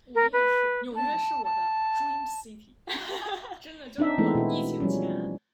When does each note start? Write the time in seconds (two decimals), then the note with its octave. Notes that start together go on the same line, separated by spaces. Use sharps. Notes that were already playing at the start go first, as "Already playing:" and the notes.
0.15 A#4
0.33 B4
0.96 A5
1.45 A5
3.98 C4 D4 D#4 E5
4.18 E3 G#3 A3 B3 C4 E4
4.35 B2 E4
4.80 F3 G3 C#4